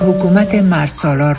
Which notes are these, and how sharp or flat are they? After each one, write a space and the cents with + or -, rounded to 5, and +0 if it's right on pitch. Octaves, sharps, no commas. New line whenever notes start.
F#3 +0 D5 +0